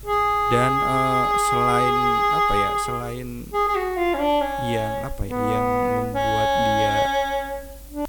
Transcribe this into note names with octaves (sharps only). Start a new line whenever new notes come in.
G#4
G#4
G#4
F#4
F4
C#4
D4
C#4
B3
C#4
D4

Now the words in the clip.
Dan uh, selain apa ya selain yang apa ya yang membuat dia